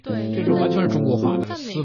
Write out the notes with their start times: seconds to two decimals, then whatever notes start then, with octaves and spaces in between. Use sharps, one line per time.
0.08 A2
0.47 F#3 C4 F4 A4
0.85 A2
1.22 F#3 C4 F4 A4